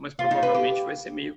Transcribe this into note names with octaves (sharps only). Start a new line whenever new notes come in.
F4
D#4
B4
G4